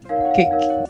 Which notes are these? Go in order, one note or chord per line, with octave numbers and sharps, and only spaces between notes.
D#4 A#4 C#5 F5
F#5
F5
D#4 A#4 C#5 F5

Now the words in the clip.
けけ